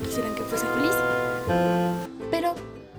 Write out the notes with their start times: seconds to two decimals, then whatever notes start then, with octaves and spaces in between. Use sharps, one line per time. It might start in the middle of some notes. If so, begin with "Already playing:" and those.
0.13 D#5
0.52 B2 F4
1.49 F3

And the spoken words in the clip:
quisieran que fuese feliz. Pero